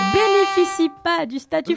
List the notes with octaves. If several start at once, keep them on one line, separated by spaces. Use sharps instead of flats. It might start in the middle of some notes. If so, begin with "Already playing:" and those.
Already playing: G4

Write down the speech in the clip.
bénéficient pas du statut